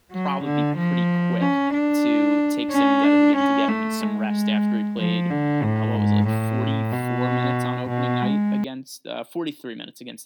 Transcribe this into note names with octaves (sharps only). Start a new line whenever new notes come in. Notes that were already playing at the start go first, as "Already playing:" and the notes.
F#3
D3
F3
C#4
D4
C#4
D4
C#4
A3
G#3
F3
D3
A2
G#2
A2
B2
B2
G#3